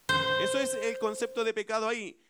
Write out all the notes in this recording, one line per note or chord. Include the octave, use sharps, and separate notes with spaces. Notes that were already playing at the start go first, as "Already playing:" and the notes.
C5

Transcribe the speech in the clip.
Eso es el concepto de pecado ahí.